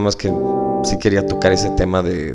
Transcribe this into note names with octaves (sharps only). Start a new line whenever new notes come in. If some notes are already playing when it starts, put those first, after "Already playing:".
C2 B2 G3
D3 G3 D4 G4